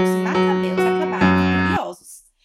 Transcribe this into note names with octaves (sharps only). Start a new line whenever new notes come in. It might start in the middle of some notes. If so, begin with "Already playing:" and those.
Already playing: F#3
F#3
F#4
F#2